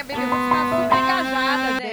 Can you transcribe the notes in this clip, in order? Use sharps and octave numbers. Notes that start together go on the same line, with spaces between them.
B3 A5
C6
C6
E5
C4 C6